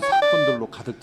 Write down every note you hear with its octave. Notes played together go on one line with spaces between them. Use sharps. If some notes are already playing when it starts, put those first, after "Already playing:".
C#5
G5
D5